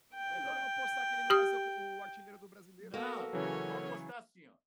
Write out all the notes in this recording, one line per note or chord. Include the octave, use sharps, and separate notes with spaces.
G5
G4 D#6
A#3 B3 F#4 A4
C#3 E3 F#3 C#4 C#5